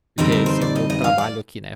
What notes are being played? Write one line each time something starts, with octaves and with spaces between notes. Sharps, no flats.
D3 G3 C4 D#4 A#4
A#4
C5
D5
D#5
D#5
F5
D5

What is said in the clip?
Porque esse é o meu trabalho aqui, né?